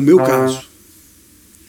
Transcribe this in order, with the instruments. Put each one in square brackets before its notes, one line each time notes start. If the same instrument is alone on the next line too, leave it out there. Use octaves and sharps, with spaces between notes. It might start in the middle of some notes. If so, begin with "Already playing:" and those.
[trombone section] C3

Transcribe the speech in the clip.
meu caso,